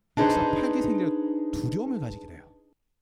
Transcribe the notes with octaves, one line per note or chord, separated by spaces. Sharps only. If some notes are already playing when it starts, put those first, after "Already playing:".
D4 D#4 G#4 B4 C5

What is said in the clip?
육사 8기생들의 두려움을 가지게 돼요.